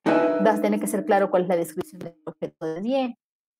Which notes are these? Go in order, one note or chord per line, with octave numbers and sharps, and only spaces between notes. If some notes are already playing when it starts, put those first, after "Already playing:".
D4 D#4 A#4 B4 E5 G#5